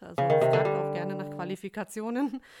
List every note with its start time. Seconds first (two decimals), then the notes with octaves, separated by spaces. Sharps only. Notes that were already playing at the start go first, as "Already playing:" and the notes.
0.18 C#3
0.30 D#3
0.41 C3
0.53 D3
0.65 G3